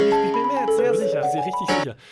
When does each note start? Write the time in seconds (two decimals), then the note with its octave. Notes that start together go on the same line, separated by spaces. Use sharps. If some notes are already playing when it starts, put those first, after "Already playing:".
Already playing: C#3 G#3 C#4
0.12 A5
0.34 B5
0.44 B5
0.57 G#5
0.68 A4
0.79 B4
0.89 A4
1.01 C#5
1.12 D5
1.23 F#5
1.38 G#5
1.53 B5
1.68 D3 F#3 C#4 G#5